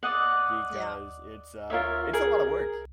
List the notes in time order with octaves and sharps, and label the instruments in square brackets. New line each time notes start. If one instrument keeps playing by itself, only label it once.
[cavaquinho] D5 D#5 F#5
F4 A#4 C#5 E5
G#4 A#4